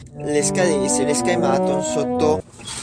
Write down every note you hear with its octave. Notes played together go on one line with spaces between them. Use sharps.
D3
G3
D4
B3
A#2
F#3
D#4
B3
F#2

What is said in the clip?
le Sky Race e le Sky Marathon sotto